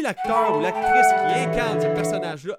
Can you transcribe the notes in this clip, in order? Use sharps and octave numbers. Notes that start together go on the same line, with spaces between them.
F#5
A3 G5
B5
A5
A3
A5
G5
A3 F#5
G3
E3
F#3
D3
E3
D3
E3
F#3